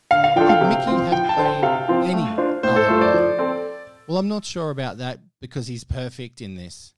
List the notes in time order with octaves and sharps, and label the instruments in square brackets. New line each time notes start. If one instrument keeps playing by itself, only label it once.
[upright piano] D3 [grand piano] F5
[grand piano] F5
[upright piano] F3 D4 F4 A4 [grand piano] G5
[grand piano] F5
[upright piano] C3
F3 C4
[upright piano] F3 [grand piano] G5
[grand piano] A5
[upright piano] D4 A4 C5
[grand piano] G5
[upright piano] C3 [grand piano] F5
[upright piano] F3 C4 F4
A3
D4 F4 C5
[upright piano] A2 [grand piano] C5
[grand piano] A4
[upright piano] A3 F4 [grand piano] C5
[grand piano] D5
[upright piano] F3
C4 A4